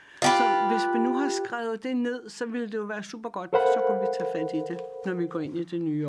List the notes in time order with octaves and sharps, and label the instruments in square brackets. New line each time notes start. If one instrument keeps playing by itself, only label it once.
[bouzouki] F4 G4 B4
[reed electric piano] A4 A#4 C5 F5 F#5 B5